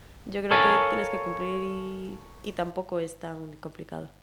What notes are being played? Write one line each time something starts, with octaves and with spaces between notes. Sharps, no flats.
A4 A#4 C#5 F5 G#5 A5